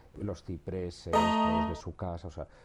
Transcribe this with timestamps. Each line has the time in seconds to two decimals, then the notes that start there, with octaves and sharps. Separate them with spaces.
1.13 A3 D#5 A#5